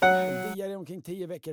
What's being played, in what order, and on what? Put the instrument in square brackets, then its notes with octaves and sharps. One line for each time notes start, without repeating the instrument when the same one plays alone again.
[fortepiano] F#3 F#5